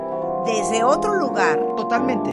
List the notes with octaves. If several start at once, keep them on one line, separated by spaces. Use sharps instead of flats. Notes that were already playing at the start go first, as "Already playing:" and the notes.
Already playing: C3 E3 G3 E4
F#4
F4
F#4
G2 E3 G#3 F4
F4
C#3 F#3 A#3 F#4
F4
G2 E3 G#3 D4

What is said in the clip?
desde otro lugar Totalmente.